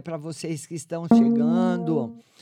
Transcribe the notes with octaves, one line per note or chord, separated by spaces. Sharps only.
A#3